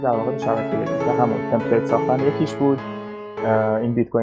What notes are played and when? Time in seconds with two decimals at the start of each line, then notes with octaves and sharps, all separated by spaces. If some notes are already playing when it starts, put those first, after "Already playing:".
Already playing: C#3 A5
0.13 A3
0.42 C#3 G#5
0.57 E5
0.71 E3
0.86 C#5
1.00 C#3 A4
1.30 A3
1.60 C#3 B4
1.89 E3 A4
2.19 A2 G#4
2.48 A2
2.78 G#3 G#4
3.07 G#3
3.37 A2 A4